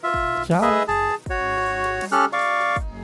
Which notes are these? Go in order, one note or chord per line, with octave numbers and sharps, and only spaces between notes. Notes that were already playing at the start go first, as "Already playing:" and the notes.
F4 E5
G#4 B4 D#5 E5
G#4 A5
F#4 C#5
C#4 G4 A4 F6 F#6
D5 F5 C#6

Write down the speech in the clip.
Ciao.